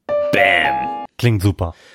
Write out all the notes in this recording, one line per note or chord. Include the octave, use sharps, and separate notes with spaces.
D5
F5
G#5